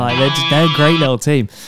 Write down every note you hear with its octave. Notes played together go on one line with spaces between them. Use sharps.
E3
F#3
E3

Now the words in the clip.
Like they're just, they're a great little team.